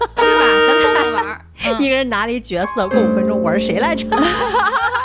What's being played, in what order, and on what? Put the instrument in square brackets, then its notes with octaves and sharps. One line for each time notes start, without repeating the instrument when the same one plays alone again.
[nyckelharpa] D#4 A#4
[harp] G#5 C6 C#6
G2 A3 C#4 D4 C5
G#4 G#5 D#6